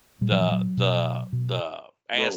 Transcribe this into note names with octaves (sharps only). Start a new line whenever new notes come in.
A#2 G3
F#3
F3
F#3
B2
B2